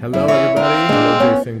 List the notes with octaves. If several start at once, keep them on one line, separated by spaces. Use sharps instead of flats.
F#2 E4
E3 C#5 E5
C4 A#4 F5
G#3 A#3 D4
B3 C#4 C#5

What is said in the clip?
Hello, everybody. Hello, Jason.